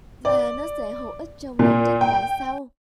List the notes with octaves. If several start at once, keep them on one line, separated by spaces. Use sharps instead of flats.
D5
A#2
G5